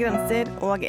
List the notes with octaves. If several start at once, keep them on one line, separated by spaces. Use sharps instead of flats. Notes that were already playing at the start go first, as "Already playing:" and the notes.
Already playing: B2
F#3 E5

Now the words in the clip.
grenser og